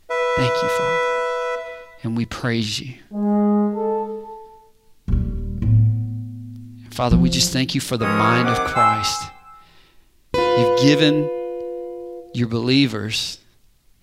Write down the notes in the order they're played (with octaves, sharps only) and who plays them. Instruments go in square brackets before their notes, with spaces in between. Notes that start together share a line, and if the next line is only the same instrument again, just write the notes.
[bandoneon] B4 E5
[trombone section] G#3
A4
[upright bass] D#1 G3
A2 B3
F3
[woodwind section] G2 D#3 F3 G#3 C#4 D#6
C3 D#3 C4 F#5 D6
G5 G#5 C6 E6
[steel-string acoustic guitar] F4 B4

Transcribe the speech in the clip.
Thank you, Father. And we praise you. Father, we just thank you for the mind of Christ. You've given your believers